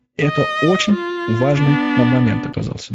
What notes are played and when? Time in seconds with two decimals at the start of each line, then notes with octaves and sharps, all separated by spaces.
0.23 D#5
0.93 F4
1.57 B3 D4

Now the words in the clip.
Это очень важный момент оказался.